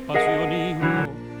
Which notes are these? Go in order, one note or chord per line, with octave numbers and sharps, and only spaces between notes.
G#4 A#4 D#5 F#5 A5
A#2 D3 E3 F#3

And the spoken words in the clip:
pasionismo,